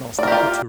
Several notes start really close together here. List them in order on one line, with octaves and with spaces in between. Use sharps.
D5 A#4 G4 F4